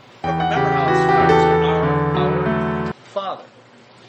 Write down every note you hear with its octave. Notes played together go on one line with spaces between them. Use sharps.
E2 G5
F#5
C#3 G4
G4
E3 F#4
G4
E2
A4
E2 A4
D3
F#3
A3